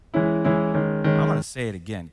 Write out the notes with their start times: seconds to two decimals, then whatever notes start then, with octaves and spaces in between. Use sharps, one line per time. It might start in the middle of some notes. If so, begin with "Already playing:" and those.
0.14 E3 G#3 C#4 E4
0.44 E3 G#3 C#4 E4
0.74 D#3 G#3 C#4
1.04 D#3 G#3 C#4